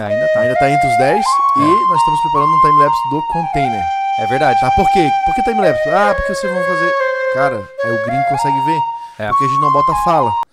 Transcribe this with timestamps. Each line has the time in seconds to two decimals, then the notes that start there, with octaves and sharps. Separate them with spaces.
0.09 D#5
0.55 F5
1.02 G5
1.09 G#5
1.19 G5
1.26 C6
1.32 C#6
1.62 C6
1.94 A#5
2.35 C#6
2.40 C6
2.86 A#5
3.32 G#5
3.43 G5
3.53 F5
3.65 G5
5.63 D#5
6.04 C5
6.09 C#5
6.43 C5
6.55 C#5
7.00 C5
7.78 C#5
8.08 F5
8.34 G#5
8.39 A#5
9.31 C#6
9.62 C6
9.92 G#5
10.18 C6
10.23 A#5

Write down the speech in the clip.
É, ainda tá. Ainda tá entre os 10. É. E nós estamos preparando um timelapse do container. É verdade. Tá? Por quê? Por que timelapse? Ah, porque vocês vão fazer. Cara, é o gringo consegue ver. É. Porque a gente não bota fala.